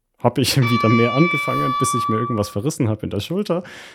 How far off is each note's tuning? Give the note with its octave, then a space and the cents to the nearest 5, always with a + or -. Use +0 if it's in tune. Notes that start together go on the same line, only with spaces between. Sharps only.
D5 -25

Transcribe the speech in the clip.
habe ich wieder mehr angefangen, bis ich mir irgendwas verrissen habe in der Schulter.